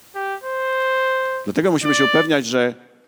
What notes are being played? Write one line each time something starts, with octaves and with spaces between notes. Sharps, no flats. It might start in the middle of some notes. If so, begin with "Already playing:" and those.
G4
C5
D5